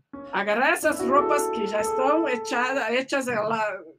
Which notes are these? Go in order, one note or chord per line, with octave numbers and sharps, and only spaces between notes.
C#4
D4
E4
F#4
G#4
A4
A4
G#4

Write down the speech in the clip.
agarrar esas ropas que ya están echadas, hechas, la,